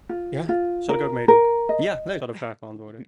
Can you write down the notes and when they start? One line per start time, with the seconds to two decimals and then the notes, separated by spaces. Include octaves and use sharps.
0.09 F4
0.49 F4
0.89 A#4
1.28 A#4
1.69 D#5